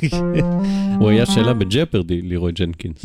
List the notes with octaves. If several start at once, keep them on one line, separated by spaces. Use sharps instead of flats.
F3
G3
G#3
G3
G3
A#3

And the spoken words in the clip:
הוא היה שאלה בג'פרדי, לירוי ג'נקינס.